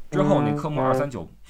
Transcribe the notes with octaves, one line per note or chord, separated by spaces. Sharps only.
D3
C3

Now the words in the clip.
之后那科目二三九